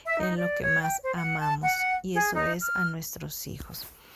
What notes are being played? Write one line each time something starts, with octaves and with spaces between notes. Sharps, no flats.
E5
D#4
D5
C#5
G5
C5
F#5
A5
F#5
G#4
D#4
F6